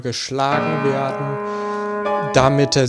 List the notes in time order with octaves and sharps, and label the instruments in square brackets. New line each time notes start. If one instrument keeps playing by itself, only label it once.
[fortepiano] A#1 [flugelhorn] G#3
[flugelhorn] G#3
[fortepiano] D5 G#5
[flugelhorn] E4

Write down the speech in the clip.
geschlagen werden, damit er